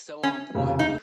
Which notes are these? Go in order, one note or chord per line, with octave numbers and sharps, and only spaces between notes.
C#4
F1 D#2 C#3
D#4